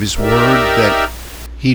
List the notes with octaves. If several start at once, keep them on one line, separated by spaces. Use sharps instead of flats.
D#4 G4 A#4 D5 E5